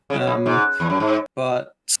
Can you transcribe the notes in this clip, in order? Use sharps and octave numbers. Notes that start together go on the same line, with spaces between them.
C#3
B2
G#2
E2
F#2
G#2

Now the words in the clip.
Um, but